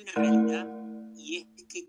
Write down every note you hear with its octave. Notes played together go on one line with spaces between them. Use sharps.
A3 E4 A#4 D5 F#5